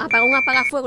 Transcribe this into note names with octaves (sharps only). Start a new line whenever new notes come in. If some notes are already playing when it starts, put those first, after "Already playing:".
D7
C#7
C#7